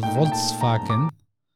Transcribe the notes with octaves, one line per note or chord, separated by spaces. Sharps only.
A#2 A3 D#4 G5
G5
A5
A#5
D6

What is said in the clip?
فولتس فاجن